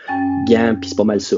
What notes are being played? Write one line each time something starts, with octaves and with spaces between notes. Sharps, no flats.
F#2 C#4 G5 G#5 A6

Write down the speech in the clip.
gants, puis c'est pas mal ça.